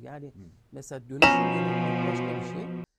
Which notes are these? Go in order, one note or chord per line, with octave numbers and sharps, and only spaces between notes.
B2 F3 C#4 A#5 B5 E7